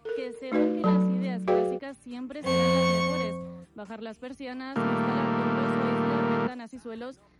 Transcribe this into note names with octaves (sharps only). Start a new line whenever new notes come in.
A4 A#4
A3 D#4 F#4 B4 D5
F#3 A4 A5 B5
F#4 G#4 B4 D5 F5 G5
F2 C4 C#6
A#2 D#3 G3 A3 A#3